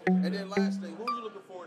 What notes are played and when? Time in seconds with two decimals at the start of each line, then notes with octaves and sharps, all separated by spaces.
0.07 F#3
0.57 G3
1.08 D6